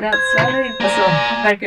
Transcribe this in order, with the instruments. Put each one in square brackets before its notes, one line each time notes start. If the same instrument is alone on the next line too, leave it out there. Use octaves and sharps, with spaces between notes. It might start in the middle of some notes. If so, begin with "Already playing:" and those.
[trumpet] C5 [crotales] G#6
[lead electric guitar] A#3 G#5 [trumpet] D5 [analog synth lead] A#5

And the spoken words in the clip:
rädsla eller inte så verkar